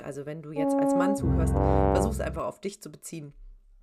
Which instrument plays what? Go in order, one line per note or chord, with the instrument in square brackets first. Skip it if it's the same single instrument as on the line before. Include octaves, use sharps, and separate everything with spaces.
[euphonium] C#4
[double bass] C2 F2
[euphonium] G2